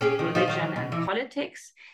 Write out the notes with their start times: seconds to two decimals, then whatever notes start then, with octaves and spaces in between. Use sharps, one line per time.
0.01 C#4 G4 G#4
0.19 D#3
0.35 D#4 F4 C5
0.48 D#3 F#3
0.76 B2
0.92 E3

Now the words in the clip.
religion and politics,